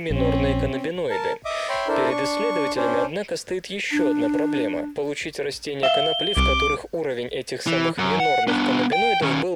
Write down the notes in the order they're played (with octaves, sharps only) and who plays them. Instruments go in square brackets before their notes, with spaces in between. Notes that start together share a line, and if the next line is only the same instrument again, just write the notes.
[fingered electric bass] A#1 [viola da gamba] C4 C#4
[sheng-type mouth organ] A#4 A5
D#5 E5 D6 D#6
C#5 E5 G5 B5 C6
D4 E4 A4 A#4 C5
D4 C#6
C#4 D4 C5
[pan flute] D4
[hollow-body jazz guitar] E5 F5 [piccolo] G7
[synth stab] C2 [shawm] D6
[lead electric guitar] E3
F#2
F#5
B3 D4
G5
D#3 C#4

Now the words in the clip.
минорные каннабиноиды. Перед исследователями, однако, стоит еще одна проблема– получить растения конопли, в которых уровень этих самых минорных каннабиноидов был